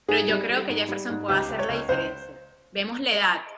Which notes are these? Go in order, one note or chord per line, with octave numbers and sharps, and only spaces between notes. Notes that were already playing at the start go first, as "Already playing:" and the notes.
G#2 G#4
G3
G3
G#2
G3
G#2
C#2 G4
C#2
C#5
C#2
C#2 C5